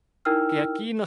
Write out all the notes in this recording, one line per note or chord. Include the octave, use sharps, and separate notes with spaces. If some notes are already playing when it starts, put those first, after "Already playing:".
D#4 E4 A#4 G5 E6 F6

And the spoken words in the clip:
Que aquí, no